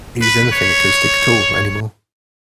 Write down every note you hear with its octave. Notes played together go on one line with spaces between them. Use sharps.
B4
C#5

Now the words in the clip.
use anything acoustic at all anymore.